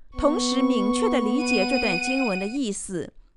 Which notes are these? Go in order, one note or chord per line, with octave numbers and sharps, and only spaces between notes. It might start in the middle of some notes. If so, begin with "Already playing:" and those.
B3 C#6
F#5 D#7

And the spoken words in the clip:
同时明确地理解这段经文的意思，